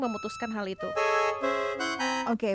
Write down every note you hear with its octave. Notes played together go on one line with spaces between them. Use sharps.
E6
D#5
G#4 A4 C#5 D#5 G#5 E6
C#4 G#4 C5 E5
E4 F#5 C6 C#6 F#6 G6
C4 G#5 A#5 B5 G6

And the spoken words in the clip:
memutuskan hal itu? oke